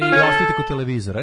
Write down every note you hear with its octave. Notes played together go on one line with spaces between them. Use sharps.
F4
C#4
A4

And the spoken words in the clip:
I ostavite kod televizora.